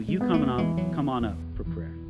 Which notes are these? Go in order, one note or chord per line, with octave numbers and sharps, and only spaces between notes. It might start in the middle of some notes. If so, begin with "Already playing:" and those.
G#3
B3
A3
E3 G#3
F#3